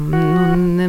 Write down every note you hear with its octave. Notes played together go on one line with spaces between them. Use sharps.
F#4